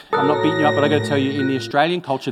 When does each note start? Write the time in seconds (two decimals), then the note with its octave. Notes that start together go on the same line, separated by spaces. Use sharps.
0.13 A2 F#3 A4 A#4 D#6 F#6 A#6
1.39 F4 F#6